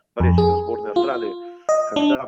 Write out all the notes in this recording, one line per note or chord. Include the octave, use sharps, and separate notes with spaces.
F2
G#4
F4
D#5
D4